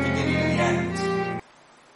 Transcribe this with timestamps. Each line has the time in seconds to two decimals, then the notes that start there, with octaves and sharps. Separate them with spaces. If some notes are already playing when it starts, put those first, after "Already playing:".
Already playing: F2 C3 F3 G#3 C#4
0.25 D#4
0.58 F4
0.90 A#2 F3 G#3 G4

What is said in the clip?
beginning and the end.